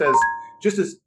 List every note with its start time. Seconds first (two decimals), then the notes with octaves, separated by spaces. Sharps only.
0.06 C6
0.14 A#5
0.22 G#6